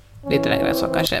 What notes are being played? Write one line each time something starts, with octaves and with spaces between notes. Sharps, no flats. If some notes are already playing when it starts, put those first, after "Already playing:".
E3 C#4
E3
C4
E3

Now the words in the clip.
lite längre än så kanske.